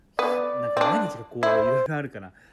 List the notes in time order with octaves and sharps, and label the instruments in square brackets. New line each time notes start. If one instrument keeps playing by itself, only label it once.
[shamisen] B3 [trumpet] D5
[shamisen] C4
D4
[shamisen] E4 [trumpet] C5